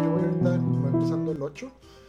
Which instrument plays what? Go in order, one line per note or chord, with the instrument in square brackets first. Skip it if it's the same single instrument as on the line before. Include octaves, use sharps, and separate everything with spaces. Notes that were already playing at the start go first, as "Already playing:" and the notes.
Already playing: [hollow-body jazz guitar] E3 [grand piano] D4
[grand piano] F#3
B2
B2
E4